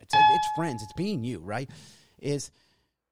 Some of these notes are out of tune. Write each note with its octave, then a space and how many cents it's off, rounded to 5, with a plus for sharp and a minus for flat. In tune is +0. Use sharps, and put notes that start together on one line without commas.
G#5 +40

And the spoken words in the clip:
It's it's friends. It's being you, right? Is